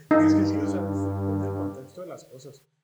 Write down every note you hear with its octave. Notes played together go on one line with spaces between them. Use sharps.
G2 D#4